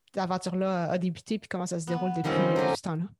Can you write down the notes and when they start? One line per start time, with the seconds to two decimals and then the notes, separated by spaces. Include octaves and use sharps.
1.87 B3
2.24 D#3 F3 G3 C4 C#4
2.56 F#3 A3 G4 G#5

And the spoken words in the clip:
aventure-là a débuté puis comment ça se déroule depuis tout ce temps-là?